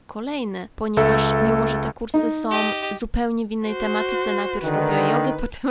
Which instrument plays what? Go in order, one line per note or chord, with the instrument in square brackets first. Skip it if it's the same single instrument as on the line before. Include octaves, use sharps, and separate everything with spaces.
[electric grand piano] C#2 A4 E5
[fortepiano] D#4
[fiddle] G4 D#5
[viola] F#4 C5
[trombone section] D3 D#3 [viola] B4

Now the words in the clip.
kolejny, ponieważ mimo, że te kursy są zupełnie w innej tematyce, najpierw robię jogę, potem